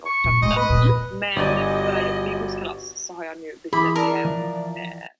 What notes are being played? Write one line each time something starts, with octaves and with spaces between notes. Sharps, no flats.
C#6
A#2
A2 G#3 D#5
B4 D#5
F2 A#2
G1 F#4 G4 D5 D#5 G#5
E3 E4 G#4 B5 C6 D6 D#6
A#4 D5 A5
E3 F3 F5